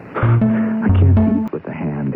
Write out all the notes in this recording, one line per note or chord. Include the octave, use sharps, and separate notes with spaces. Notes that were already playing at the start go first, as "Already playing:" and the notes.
A#2
A3
F#2
A3